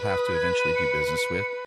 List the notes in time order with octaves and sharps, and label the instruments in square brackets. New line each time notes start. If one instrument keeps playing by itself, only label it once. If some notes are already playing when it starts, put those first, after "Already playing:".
Already playing: [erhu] B4
[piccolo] D#6
G#6
D#7
C#7
C#7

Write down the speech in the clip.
have to eventually do business with,